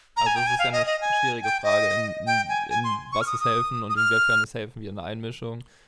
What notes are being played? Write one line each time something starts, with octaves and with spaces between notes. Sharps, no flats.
A#5
G#5
G5
G#5
F5
D#5
D#5
G#5
G5
D#5
G5
G#5
G#5
C6
C#6
F6
D#6
D#6
D#6
F6